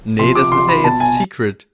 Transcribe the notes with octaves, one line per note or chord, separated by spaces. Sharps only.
C3 F3 C6
D6
C6
B5
B2 A5
G#5